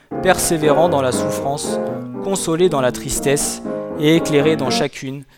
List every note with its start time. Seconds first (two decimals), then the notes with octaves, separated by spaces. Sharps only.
0.11 D#2 C#3 F3
0.37 C#2
0.62 C3 F3 G#3 C#4
0.87 G1
1.13 G2 D#3 G#3 C4
1.37 E1
1.63 D2 C3 F3 G#3
1.88 B2
2.14 G3 B3 D4 G4
2.38 E1
2.64 D2 D3
2.90 A2
3.14 F#3 A#3 D#4
3.40 A#1
3.65 G#2 D#3 G#3 C4
3.90 E2
4.15 C3 D#3 G#3 C#4
4.40 A1
4.66 F#3 A#3